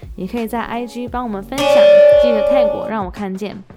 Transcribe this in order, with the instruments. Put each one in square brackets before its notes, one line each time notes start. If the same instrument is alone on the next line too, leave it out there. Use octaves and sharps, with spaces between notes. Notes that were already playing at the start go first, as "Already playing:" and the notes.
[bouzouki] C#4 D4